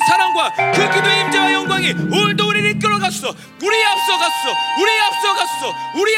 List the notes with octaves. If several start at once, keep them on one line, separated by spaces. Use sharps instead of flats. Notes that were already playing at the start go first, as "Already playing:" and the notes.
A5 A#5
C3 F5 G5
D#3 F#3 B3
A4 F#6
D4 A#4
D2 D#3 F3 B3 F#6
E2 D3 D#3 F3 G3 G#3
F#2 C3 E3 G#3
G5 A#5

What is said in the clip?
사랑과 그 기도의 임재와 영광이 오늘도 우리를 이끌어갔소. 우리 앞서갔소. 우리 앞서갔소. 우리